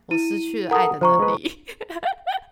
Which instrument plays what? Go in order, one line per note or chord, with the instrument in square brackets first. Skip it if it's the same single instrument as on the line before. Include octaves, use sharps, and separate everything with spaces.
[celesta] E4 D#7
[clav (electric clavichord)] A4 A#4 [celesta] F#5 D#6
[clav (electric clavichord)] F3 [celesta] C5 A#5 C#6
[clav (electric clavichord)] G#3 B4